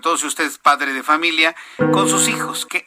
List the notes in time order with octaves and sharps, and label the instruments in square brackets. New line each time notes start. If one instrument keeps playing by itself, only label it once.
[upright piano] D#3 B3